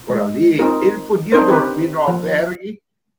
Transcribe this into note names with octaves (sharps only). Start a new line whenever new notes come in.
G#3
C4 D#4 F4 A#4
C4 D4 D#4 A#4 C5
C4 G4 B4
F3